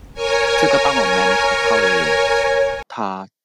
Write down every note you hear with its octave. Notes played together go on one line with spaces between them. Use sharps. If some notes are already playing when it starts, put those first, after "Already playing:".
A#4 C#5 G#5